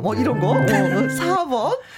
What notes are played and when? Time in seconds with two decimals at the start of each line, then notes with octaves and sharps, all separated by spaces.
0.12 E4 A4
0.31 D3 A4
0.50 C4 C5
0.70 C4
0.90 C4